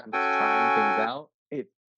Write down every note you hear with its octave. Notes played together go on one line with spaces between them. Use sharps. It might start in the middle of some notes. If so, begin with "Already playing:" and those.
C#4 F#4 A4 G5 G#5